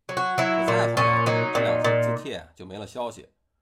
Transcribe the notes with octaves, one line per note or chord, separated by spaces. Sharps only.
F#3
F#4
F#3 E4
A#2
A#2 C#4
F#3 D#4
A#2
A#2